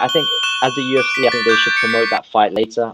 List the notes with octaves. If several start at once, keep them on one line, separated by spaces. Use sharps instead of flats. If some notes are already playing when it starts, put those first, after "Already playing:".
Already playing: C#6 F#6
G7
C#6 F#6 E7
D6 F#6 D7
B6
A6
D6 F#6 G6
A6
C#7
B6
C#6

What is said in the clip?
I think as the UFC, I think they should promote that fight later.